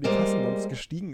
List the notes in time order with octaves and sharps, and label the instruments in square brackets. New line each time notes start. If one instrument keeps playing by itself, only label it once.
[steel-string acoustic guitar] G3 G#3 A#3 C5